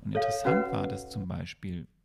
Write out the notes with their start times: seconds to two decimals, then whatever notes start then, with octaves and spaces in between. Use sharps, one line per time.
0.15 A4 C#5 F5
0.45 C#4 F#4 B4 F#5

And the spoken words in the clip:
Und interessant war, dass zum Beispiel